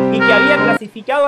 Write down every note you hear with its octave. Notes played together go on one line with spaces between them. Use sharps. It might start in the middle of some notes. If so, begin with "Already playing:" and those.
Already playing: C3 G3 C4 G4
A#4
D3 G#3 C4 A#4